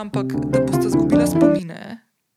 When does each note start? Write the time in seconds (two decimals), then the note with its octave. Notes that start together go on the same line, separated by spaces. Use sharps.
0.13 C3
0.34 D2
0.53 C3 C5
0.73 C3 F4
0.92 D2 E4
1.12 F2 D4
1.32 E3 E4
1.42 D4